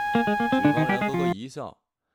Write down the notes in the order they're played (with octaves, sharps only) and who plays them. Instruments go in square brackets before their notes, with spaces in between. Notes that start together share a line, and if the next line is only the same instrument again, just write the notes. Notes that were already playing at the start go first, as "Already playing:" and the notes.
Already playing: [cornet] G#5
[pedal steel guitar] A#3
G#3
A#3
C4
D3 D4
D#3 D#4
G3 G4
G#3 G#4
F3 F4